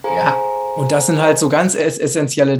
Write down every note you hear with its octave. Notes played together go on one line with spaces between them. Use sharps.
G#4 A4 C5 F5 G#5 A#5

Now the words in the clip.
ja. Und das sind halt so ganz essentielle